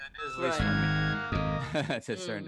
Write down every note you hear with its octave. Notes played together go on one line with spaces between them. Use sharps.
E6
G#1 G#2 D#3 A#3 F#5 F6 G#6
G#1 F2 A#3 D#5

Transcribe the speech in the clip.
is at least right. for me to a certain mm.